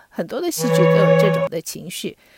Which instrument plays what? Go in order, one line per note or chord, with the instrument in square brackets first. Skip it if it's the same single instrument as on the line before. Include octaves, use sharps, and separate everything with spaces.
[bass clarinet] E3 [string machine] C#5